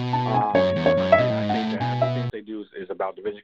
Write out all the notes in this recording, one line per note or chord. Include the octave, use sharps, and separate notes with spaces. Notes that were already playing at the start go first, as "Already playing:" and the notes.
Already playing: B2
A5
G#5
F#2 C#5
E2
C#5
F#2
E5
B2 D#5
A2
G#2
A2 F#5
B2 G#5
E5